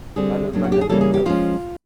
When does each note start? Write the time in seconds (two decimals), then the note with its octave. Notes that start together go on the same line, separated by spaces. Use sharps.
0.16 D3 G3 C4 G#4
0.53 A2 F#3 A#3 D4
0.64 F#4
0.72 G4
0.81 G#4
0.89 C#3 E3 G3 A#3 C#4 A4
1.01 G#4
1.14 G4
1.25 F3 G#3 C#4 F4